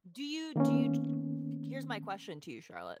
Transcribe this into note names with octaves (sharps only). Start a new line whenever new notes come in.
D#3 A#3 B3 C#4